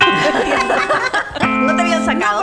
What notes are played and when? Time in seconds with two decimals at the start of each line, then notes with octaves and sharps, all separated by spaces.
0.01 F#4 G4 C6
1.43 A3 C4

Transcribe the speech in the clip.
No entiendo. No te habían No, sacado.